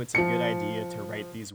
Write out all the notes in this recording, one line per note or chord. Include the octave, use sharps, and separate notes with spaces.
F3 C#7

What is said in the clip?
it's a good idea to write these